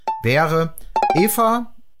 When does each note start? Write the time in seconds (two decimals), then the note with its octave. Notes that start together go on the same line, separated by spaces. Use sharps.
0.08 A5
0.96 A5
1.03 G#5
1.10 G5
1.17 G#5